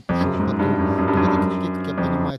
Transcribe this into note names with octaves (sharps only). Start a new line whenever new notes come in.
F2
F#2
G#2
G2
F#2
G2
F#2
G2
F#2
G2
F#2
F2